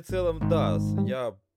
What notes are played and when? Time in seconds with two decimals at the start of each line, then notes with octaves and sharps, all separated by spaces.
0.09 G#1
0.41 G#2 D#3
0.98 G3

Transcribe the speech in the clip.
целом, да, я